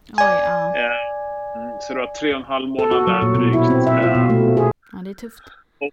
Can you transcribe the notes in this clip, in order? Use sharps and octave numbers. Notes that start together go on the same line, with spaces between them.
D5 G#5
A4
F#4
F#3
A#2
B2
E4
C4
E5
F4
B2
A3
G#4